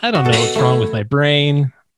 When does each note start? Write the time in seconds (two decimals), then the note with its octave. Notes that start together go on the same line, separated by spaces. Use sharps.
0.15 F#4
0.25 B2 A4
0.55 A3 E4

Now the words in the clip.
I don't know what's wrong with my brain.